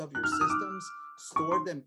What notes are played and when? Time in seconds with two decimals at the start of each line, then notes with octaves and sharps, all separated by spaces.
0.15 F#6
0.24 F6
0.32 E6
0.41 D#6
0.50 D6
1.36 C#6
1.52 C6